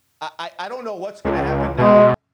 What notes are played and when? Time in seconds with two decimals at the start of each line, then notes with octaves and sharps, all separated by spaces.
1.25 C#2
1.78 B2 G#3